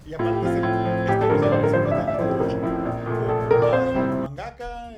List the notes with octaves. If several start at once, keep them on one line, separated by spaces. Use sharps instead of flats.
A2 F4
G4
F3 C4 F4
A2
F3 C4
A1 G4
A4
G2 D3 F3 A#4
D5
A1 C5
A#4
G2 D3 F3 C5
D5
E5
A1 F5
E5
D5
A2 F3 C4 E4 C5
G4
A1 A#4
A2 F3 C4 E4
A#1
A#2 A3
A#1 A4
A#2 A3 A#4
D5
F2 C5
C3 G3 C4 E4